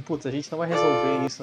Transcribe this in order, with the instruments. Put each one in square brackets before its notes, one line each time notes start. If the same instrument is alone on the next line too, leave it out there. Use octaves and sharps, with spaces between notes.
[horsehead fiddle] F4 A4 [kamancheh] D5